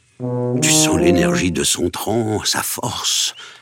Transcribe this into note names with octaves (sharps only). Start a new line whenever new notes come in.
B2
D#3
F3